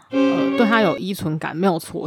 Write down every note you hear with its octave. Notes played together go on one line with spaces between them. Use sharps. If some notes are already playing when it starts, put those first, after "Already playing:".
C#4 G4 C5
C#5